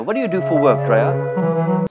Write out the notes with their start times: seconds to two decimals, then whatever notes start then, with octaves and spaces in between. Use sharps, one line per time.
0.11 E5
0.29 C#3 E5
0.66 E5
0.76 D5
0.85 B4
0.95 A4
1.04 C#5
1.07 B4
1.36 F#3
1.41 E3
1.54 E3
1.66 F#3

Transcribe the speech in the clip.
What do you do for work, Drea?